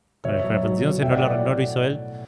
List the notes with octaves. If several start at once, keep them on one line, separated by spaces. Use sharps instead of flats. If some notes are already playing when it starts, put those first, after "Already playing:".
B2 C#5 E5
F#3
F#3
B2
A2 E5 G5
D5 F#5